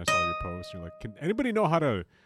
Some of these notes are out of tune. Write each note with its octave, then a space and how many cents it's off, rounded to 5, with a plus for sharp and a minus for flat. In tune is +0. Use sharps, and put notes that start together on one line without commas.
D#5 +0